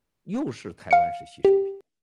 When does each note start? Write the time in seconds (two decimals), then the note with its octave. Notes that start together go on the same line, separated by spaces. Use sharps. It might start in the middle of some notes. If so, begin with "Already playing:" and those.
0.91 F5 C#7
1.45 G4